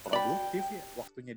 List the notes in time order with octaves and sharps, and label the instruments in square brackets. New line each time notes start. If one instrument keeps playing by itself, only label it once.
[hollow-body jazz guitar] D5 B5 [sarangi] G5